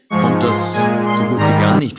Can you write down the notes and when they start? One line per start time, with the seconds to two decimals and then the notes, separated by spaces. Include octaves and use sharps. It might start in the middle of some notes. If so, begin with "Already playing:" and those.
0.10 G#2 F3 G#3 C#6
0.42 C6
0.73 A#2 G#3 G#5
1.06 C6
1.37 G#2 D#3 G3 A#5